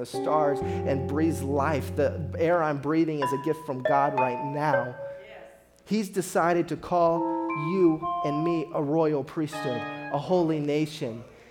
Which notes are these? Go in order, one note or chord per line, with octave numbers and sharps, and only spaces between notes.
C#4 G4
F#2 F3
B5
D#5
A5
C#5
E4 C5 A5 A#5
C6 D7
F5 C6
D3 D#5 G#5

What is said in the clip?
the stars and breathes life, the air I'm breathing is a gift from God right now. Yes. He's decided to call you and me a royal priesthood, a holy nation